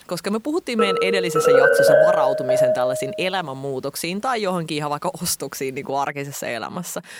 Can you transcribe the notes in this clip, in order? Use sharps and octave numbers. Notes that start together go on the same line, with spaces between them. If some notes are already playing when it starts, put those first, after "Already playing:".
A#4
A#4
B4
C5
C#5
C#5
D#5
D5
D#5